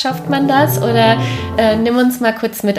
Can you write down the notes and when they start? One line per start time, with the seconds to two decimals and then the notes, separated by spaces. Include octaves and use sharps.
0.10 D3 E3
0.26 D3 E3
0.42 E3 G3
0.58 G2 B2
0.73 C3 G3
0.89 B2 D3
1.05 B2 C4
1.16 B2
1.21 A#2 C4
1.36 F2 A3
1.52 E2 A3
1.61 F2
1.69 E3